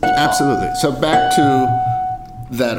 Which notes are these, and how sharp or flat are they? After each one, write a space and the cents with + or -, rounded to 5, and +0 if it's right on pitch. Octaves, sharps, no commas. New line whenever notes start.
F#5 -10
F#5 +10